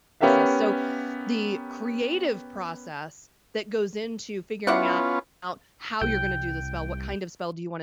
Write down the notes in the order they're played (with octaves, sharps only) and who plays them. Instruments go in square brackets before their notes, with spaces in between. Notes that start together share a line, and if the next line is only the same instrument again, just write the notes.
[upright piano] B3 C#4 G4 A#4 E5 F5
[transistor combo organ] B3 C#4 F4 [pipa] E4 D5 F#5
[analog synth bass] C2 [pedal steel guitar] G5